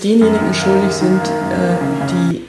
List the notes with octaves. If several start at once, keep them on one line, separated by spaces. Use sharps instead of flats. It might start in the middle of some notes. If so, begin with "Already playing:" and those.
F#2
D#3
A#3
D#3
D#3
A#3
F#2
A#3
C#3
C#3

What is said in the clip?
denjenigen schuldig sind, äh, die